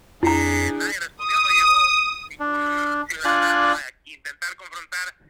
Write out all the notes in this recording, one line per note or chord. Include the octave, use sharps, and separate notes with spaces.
F2 D4 E4 G#4 A#5
D#6
D4
D4 F4 D5 G#5 F#6